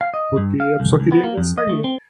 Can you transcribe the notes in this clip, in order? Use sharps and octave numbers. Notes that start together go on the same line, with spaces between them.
F5
D#5
G2
F5
C2
C#2
B3
A#3
F2
D#5
A3
C4